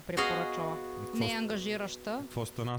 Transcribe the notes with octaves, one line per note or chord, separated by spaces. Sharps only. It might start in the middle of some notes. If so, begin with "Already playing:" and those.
B3 F#4 G#4 D#5 F5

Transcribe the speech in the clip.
препоръчала. Какво Не е ангажираща. Какво стана